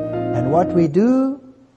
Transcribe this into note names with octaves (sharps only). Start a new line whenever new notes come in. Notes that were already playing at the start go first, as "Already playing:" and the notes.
Already playing: A#1 A#3 D#4 D#5
C4 F4 F5
F2 D#4 D#5
F2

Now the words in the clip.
and what we do,